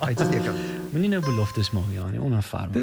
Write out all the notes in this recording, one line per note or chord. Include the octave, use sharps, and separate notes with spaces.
D#2 B2 F3
C5 C6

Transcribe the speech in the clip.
Uitstekend. Moenie nou beloftes maak ja, nie onaanvaarbaar.